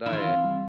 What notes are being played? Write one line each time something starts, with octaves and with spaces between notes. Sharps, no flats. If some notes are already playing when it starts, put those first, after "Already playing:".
E4
E3 F4
C4
G3